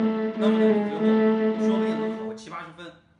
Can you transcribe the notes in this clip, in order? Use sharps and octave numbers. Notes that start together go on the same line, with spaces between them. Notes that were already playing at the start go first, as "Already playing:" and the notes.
Already playing: A3
A3
G#3
A3
A3